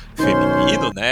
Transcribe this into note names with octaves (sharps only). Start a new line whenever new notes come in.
B1 D#3 C#4 C5 C6